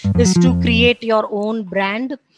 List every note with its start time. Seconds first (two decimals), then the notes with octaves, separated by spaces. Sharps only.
0.04 G2
0.15 F2
0.25 F#3
0.36 F3
0.46 F2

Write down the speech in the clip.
is to create your own brand.